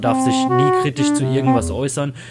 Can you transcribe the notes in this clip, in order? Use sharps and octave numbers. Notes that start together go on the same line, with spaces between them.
C4
F#4
D4
C3
C4
E2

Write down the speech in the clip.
darf sich nie kritisch zu irgendwas äußern,